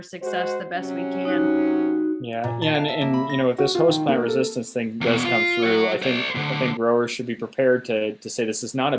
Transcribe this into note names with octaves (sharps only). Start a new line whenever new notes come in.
G#3 F#4 C5
C3 F#3 C#4
D#4 F#4
A#2
A5
F5
E5
A#3
B5
A#6
F#4
F4
D#3
A#3
A4
E2 B2
F4
F#4 C#5
C5 D5
A2 D3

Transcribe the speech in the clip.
success the best we can. Yeah, yeah, and, and you know if this host plant resistance thing does come through, I think I think growers should be prepared to to say this is not a